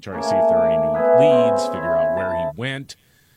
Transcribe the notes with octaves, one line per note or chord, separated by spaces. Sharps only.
C#3 A3 A#3
D6
B3 B4 E5 G#5
C#3 C4
E4
A5